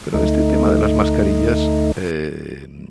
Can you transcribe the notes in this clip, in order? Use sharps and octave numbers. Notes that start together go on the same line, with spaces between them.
D2 A3 D#4